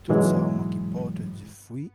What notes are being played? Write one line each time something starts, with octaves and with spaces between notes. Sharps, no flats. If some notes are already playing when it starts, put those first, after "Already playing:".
G#2 B2 E3 F#3 G#3